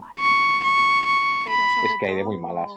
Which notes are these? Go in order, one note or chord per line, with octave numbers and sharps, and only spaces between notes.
C#6
C#6
C#6
B5